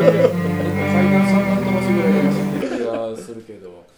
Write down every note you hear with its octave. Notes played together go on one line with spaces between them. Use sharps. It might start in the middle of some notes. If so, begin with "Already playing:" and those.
Already playing: A2 E3
G2 D3 F3
G3
E2 B2
G3
E2 D3